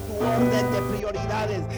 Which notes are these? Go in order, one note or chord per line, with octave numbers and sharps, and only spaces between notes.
B2
B3